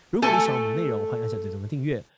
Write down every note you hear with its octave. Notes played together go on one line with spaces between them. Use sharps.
A3 A4 G#5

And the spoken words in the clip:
如果你喜欢我们的内容，欢迎按下最终的订阅。